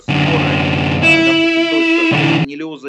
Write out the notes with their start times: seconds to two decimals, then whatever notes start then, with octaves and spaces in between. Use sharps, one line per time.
0.09 F#2 D3
1.03 E4
2.13 D3 E3